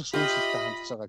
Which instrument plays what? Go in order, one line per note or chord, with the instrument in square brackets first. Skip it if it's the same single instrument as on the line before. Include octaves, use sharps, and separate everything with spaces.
[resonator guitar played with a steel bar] F4 [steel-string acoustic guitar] G4 E5 [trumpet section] D#5 [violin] B5